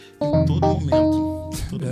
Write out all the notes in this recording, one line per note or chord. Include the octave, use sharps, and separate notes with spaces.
D4
F2 C3 D#3 D#4
D#4 G4
D#4